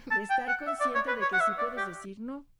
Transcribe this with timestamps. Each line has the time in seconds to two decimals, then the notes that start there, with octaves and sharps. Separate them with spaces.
0.11 A5
0.30 G5
0.48 F#5
0.67 E5
0.80 D5
0.95 C#5
1.08 B4
1.22 C#5
1.33 F#5
1.40 E5
1.58 D5
1.77 G4